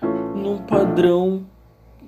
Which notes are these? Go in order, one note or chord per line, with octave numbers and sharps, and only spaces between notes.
A2 E3 A3 C#4 F4
B1 A#2 F3 A3 D4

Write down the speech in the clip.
num padrão